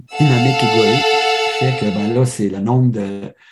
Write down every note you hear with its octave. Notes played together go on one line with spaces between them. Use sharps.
A4 F5 F#5 E6